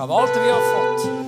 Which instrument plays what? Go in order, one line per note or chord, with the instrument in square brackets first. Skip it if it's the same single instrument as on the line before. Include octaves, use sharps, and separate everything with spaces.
[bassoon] A4 [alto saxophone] B4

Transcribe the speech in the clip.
av alt vi har fått,